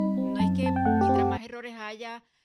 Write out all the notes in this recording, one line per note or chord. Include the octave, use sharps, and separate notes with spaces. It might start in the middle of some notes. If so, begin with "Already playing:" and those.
Already playing: G3 C4 D#4 B5
C4
F#2 A5
C4 A5
G5
A3 F#5
G4
C4
G4